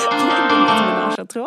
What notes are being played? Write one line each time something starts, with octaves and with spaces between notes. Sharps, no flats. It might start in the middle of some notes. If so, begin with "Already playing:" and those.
Already playing: A#3 C4
D4 F4
C4 D#4
A#3 D4
A3 C4